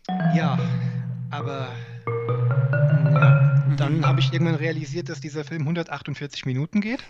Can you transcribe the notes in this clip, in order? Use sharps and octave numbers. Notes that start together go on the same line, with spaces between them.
F#3
E3
F3
C3
B2
A#2
A#2
B2
C#3
D3
D#3
D3
C3
C#3
C3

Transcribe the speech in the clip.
ja, aber ja, dann mhm. habe ich irgendwann realisiert, dass dieser Film 148 Minuten geht.